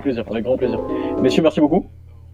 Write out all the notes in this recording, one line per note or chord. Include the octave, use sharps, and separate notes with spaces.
C4 F4 G#4 A4 B4 C#5
A4 C5
C#4 D#4 F#4 A4 D#5
E5
A3 D4 F#4 G#4 C5 C#5